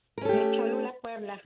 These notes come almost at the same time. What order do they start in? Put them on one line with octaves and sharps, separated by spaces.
A#4 C#4 A4 G4 A3